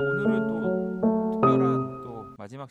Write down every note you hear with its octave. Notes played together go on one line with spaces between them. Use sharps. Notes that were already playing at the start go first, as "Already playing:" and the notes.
Already playing: C#3 F6
A3
F#3
A3
C3 D#6